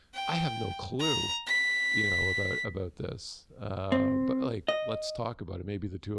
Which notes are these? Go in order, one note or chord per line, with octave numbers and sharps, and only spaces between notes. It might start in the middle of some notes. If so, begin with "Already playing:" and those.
G5
A#5
B6
C4
D#5